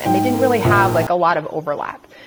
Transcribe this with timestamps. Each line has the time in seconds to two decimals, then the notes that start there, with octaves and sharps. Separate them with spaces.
0.05 G#2 G5
0.35 A#3
0.64 A#1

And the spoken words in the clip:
and they didn't really have like a lot of overlap.